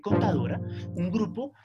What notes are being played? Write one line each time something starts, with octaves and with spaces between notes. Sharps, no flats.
G2 A#2 F3